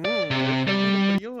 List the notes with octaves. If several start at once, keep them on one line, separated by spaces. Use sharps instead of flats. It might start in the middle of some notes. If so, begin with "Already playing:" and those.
D5
C3
G3